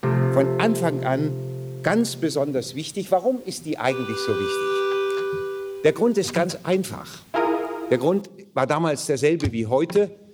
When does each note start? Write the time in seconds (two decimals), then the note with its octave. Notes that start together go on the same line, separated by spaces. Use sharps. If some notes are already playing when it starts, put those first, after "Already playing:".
0.03 C3 F3 A3
3.85 G4 B4
7.34 E4 F4 G#4 A#4 A#5 D#6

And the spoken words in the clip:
von Anfang an ganz besonders wichtig. Warum ist die eigentlich so wichtig? Der Grund ist ganz einfach. Der Grund war damals derselbe wie heute.